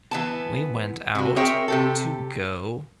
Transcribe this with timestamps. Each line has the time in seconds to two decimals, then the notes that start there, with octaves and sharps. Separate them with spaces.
0.11 E3 B3 A5
1.15 C3 F#4
1.36 C4 G#4 A#4 C#5 E5 G5
1.68 C3 G4 A4